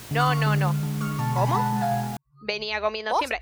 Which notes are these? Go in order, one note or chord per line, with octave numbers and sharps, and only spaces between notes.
D3
C#6 F6
D3
G#3
G#3
D3
G#3 C#6 F6
B2 A5 C#6
B2 G#5 B5
B5
G#3 F#5 A5
G#3
F5 G#5
B2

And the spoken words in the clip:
No, no, no. ¿Cómo? Venía comiendo siempre.